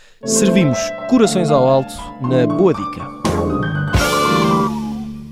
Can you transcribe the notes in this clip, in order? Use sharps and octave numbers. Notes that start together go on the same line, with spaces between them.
E2 C3 E3 A3 C#5
C5
C5
E5
E5
E5
D3 F3 A3 F5
F5
G#5
A5
B5
C#3 E3 A3 D4 C6
C#6
D6
C#6
G2 D3 F3 G#3 C6
C#6
D#6
G6
F#6
F#6
F6
C6
E3 G3 A#3 C6
C#6
C6
B5